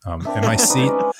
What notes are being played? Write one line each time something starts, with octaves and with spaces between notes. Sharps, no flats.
C4 D4 E5
F#3
D#4 G#4 B4 D5
G#3 C#4 D5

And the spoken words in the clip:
Um, in my seat,